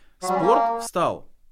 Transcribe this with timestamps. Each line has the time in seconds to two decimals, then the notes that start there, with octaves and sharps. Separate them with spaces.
0.22 F#3
0.29 G3
0.36 C#4
0.42 A#3